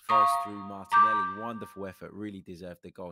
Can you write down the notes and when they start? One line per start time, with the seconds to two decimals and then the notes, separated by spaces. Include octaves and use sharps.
0.09 F5 A#5 C#6 D#6
0.92 A#5 D6 G6